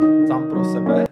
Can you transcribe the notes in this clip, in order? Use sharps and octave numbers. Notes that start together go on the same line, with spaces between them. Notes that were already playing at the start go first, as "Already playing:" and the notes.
Already playing: D#3 D#4
D#3
F#3
A#3 C#4